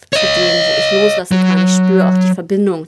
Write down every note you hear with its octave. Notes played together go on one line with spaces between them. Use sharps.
C#5 D#5
F#3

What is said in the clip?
zu dem, wo ich loslassen kann. Ich spüre auch die Verbindung